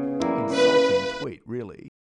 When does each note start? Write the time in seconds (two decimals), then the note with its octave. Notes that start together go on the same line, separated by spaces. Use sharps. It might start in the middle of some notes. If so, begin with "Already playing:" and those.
Already playing: C#3 B3 G#4
0.20 G3 A#3 E4
0.50 C#3 B4